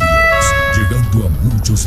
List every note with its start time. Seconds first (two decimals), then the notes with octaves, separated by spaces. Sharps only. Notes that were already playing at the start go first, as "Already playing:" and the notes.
Already playing: E5
0.32 C#5